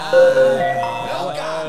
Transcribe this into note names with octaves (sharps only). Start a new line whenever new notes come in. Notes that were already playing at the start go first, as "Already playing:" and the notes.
Already playing: A#5
C5
C5
F5
A#5